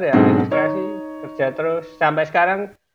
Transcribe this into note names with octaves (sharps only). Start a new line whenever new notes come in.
G#2 B2 D3 F#3 C4
D#4 C#5 D#5